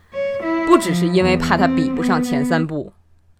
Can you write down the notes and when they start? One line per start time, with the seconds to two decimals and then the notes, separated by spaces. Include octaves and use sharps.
0.13 C#5
0.43 E4
0.86 F3
1.22 E2
1.57 C4
1.97 B3
2.28 B3